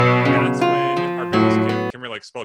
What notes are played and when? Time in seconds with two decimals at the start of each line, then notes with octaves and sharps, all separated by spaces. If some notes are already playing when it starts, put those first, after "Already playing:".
Already playing: B2 F#3
0.25 C#3
0.61 F4
0.97 F3
1.33 A2 F#3
1.69 B3